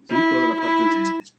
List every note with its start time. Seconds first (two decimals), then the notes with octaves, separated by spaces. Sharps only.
0.11 E4
0.61 E4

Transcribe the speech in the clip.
¿sí? Toda la parte de